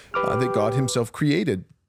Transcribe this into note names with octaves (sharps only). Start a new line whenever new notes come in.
G4 B4 D6 F6